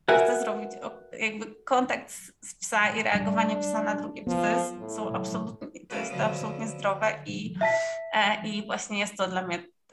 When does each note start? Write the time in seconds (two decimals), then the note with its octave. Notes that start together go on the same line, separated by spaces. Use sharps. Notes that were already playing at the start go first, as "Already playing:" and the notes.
0.08 F#4 A#4 B4 E5 F#5 G#5
3.15 G3 D4
4.27 F3 B3
4.78 A2
5.90 A3 A#3 C#4 F#4 B4
6.10 D3 F3 F#3 B3
7.61 E5 A5 B6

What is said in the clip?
chce zrobić jakby kontakt z, z, psa i reagowanie psa na drugie psy są absolutnie, to jest to absolutnie zdrowe i, e, i właśnie jest to dla mnie